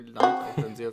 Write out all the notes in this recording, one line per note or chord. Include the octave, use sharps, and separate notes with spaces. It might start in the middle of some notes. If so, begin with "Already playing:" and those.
C4 F#4